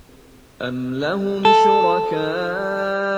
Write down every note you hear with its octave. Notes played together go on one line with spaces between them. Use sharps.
A4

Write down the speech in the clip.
أَمْ لَهُمْ شُرَكَاءُ